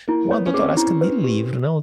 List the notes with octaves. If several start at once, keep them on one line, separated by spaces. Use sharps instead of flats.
A#3 E4
B3 C#5
C#4
C4 G#4
E4
B4
G4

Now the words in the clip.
com a dor torácica de livro, não,